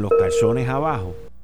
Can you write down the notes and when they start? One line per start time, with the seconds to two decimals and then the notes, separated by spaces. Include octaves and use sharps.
0.11 A#4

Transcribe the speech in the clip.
los calzones abajo,